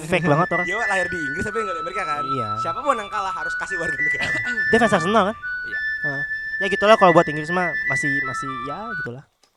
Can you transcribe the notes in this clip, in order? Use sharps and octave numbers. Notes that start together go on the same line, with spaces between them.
A6
B6
A6
F#6
E6
D6
E6
F#6
A6
B6
A6
F#6
A6
D6
F#6
A6
A6
A6
A6
B6
A6
B6
A6
B6
A6
B6
A6
E6
E6
D6
E6
F#6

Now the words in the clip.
fake banget orang. Dia lahir di Inggris tapi nggak di Amerika kan? Iya. Siapa pun yang kalah harus kasih warga negara. Dia fans Arsenal kan? Iya. Ya gitulah kalau buat Inggris mah masih masih ya gitulah.